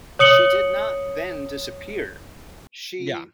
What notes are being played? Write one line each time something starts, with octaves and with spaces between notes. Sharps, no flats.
C#5 D#6 C#7 F#7 G7